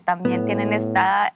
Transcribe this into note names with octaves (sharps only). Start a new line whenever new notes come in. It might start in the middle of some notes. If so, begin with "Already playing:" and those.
A2 B3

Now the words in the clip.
también tienen esta